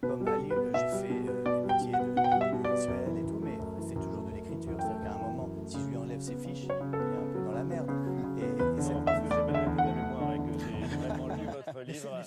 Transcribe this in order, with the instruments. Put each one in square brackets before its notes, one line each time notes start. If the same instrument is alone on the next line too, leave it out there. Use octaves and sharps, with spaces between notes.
[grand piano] B2 B4
G3
A4
B2
B4
B3
B2 E5
G3
B2
B3
B2 D5
G3
G5
B2
F#5
B3
B2 F#5
G5
F#5
G3
E5
B2
D5
B3
F#2
E3
F#2
A3
F#2
E3
F#2
A3
F#2
E3
F#2
G5
A3
F#2
E3
F#2
A3
C#3
F#3
C#3
B3
C#3
F#3
C#5
C#3
A4
B3
C#3
F#3
C#3
B3
C#3
F#3
C#3
B3
E2 B4
D3
E2
E5
A3
E2 D5
D3
E5
E2
F#5
A3
E2
D3
E2
A3
E2
D3
E2
A3